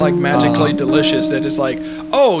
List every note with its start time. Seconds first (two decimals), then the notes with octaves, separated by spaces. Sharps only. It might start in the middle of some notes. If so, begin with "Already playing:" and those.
0.01 F3
0.36 D4
0.88 D#4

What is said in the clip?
like magically delicious that it's like, oh,